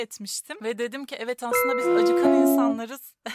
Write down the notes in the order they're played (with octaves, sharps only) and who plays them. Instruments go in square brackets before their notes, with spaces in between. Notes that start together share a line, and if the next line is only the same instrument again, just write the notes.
[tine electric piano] B4 E6 C7
[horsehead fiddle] F4
[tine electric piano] C#4 E5